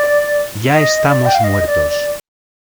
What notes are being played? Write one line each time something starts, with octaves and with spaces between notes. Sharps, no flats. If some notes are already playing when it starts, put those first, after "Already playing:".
Already playing: D5
D#5
D5
G5
F5
D#5
D5
D5